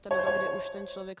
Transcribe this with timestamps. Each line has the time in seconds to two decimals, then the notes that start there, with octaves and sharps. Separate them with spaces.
0.11 C#5
0.19 C5
0.27 C#5